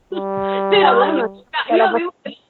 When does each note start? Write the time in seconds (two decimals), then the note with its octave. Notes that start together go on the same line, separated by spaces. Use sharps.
0.13 G3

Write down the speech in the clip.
però io, io, avevo,